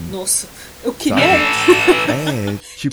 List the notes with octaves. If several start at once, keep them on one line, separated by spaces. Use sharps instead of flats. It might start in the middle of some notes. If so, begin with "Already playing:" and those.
E3 A4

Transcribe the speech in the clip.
Nossa, eu queria Sabe? eu. É, tipo.